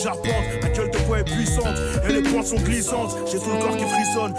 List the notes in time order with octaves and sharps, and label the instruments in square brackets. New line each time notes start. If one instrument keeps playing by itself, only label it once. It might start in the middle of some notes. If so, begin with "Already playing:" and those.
[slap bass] A2
C2
D#3
D2
C#4
C2
[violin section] A3
G#5